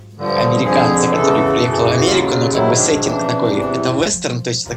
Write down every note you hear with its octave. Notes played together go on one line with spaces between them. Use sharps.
G2 D3 F3
F2 D3 F3 G#4
E2 C#3 E3 A4
F#2 C#3 E3
F#4
D#2 C#3 F#3 F4
F4
G#2 D#3 F#3 E4
D4
F2 C#3 E3 D4
E2 C3 E3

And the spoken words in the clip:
американца, который приехал в Америку, но как бы сеттинг такой, это вестерн, то есть это